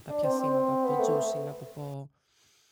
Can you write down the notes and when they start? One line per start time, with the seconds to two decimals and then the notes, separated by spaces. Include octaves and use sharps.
0.09 D4
0.24 C4
0.38 C4
0.85 B3
0.99 A3